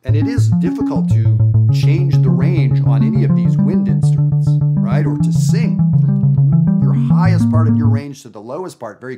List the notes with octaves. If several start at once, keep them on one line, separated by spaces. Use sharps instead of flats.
A2
C#4
A2
F3
C#4
C#4
F3
A2
A2
A2
A2
C#3
C#3
C#3
C#3
F3
C#3
C#3
C#3
C#3
A3
C#3
F3
D3
G3
G3
D3
D3
D3
D3
D3
D3
G3
D3
D4
E3
C#3
E3
G3
E3
C#3
G3
C#3
C#3
E3
G3
C#3
A#3
E3
A2
A#3
A2
A#3
A2